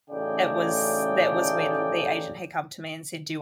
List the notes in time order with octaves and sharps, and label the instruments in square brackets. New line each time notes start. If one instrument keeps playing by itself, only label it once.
[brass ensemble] A1 C#3 A3 D#4 D5 G5